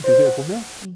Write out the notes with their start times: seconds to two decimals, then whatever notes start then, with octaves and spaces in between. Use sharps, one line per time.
0.04 C5
0.15 C5
0.25 F#5